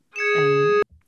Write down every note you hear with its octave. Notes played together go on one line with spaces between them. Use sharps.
G#4 G#6 C#7 E7